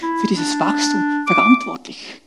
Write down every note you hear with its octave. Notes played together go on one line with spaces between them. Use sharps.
E4
D4
D6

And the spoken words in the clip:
für dieses Wachstum verantwortlich.